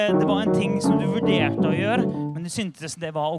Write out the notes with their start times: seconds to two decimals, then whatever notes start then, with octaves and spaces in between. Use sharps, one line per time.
0.08 F#3
0.14 D#3
0.27 F#2
0.46 D#3 F#3
0.64 F#1
0.84 F#2 D3 A3
1.02 F#1
1.21 F#2 D3 A3
1.39 A1
1.57 G2 D3 F#3 A3
1.76 A1
1.95 G2 D3 F#3 A3
2.14 D3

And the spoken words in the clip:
det var en ting som du vurderte å gjøre, men du syntes det var å